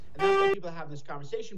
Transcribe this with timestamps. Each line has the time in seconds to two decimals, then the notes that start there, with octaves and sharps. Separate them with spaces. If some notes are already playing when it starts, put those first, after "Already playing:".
0.21 G4